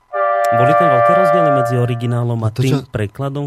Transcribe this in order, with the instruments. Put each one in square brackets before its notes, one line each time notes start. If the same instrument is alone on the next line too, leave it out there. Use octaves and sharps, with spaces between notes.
[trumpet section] G4 D5 F5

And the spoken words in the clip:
Boli tam veľké rozdiely medzi originálom a, a to, tým čo, prekladom?